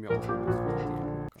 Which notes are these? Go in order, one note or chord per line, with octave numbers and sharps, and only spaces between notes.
A#1 A#4
A#2 G4
A#1 F#4
D3 A#4
D3
D3